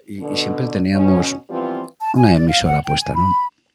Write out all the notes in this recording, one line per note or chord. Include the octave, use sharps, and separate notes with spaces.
B2 D3
B2 C#4
E3 F3 G3 B3 C4 F4
A5
G#5
D5
F5
F#5
G5
G#5
B5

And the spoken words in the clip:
Y, y siempre teníamos una emisora puesta, ¿no?